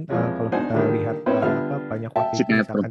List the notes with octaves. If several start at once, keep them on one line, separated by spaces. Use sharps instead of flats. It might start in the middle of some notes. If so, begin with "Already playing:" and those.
F2 E3 F3 G#3 C#4
E2 D4 D#4 C5 F#5 G#5
A#2 D3 D#3 G3
C4 C#4 D#4 E4 B4 C5
D3 G3 B3 F4 E5 F6
E5 G5 A5